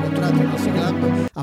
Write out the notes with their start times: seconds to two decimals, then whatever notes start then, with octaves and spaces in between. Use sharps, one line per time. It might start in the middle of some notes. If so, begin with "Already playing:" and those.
Already playing: G2 D#3 C#4
0.24 B3
0.72 G2 E3